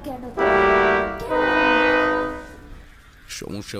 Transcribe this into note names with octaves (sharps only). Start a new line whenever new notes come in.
G3 A3 A#3 E4 F#4 G4
G#1 D#4 B4